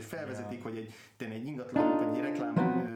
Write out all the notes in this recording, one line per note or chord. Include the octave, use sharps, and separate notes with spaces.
D4 D#4 F4 A4
F3 F#3 B3 C4 D#4 F#4